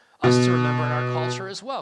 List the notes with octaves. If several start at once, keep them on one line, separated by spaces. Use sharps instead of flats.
B2